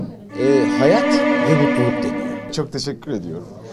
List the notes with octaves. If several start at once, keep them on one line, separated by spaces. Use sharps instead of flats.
B3 D4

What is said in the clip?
e, hayat ve mutluluk deniyor. Çok teşekkür ediyorum.